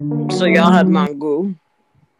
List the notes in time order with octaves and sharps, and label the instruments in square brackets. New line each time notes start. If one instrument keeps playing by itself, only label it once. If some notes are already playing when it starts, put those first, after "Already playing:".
Already playing: [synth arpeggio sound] D3
A#3
F#3
A3
F#3
F#3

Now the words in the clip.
So y'all had mango.